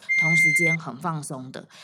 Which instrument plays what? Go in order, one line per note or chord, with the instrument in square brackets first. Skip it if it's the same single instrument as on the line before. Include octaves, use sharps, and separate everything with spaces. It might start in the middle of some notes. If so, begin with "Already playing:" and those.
[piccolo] C7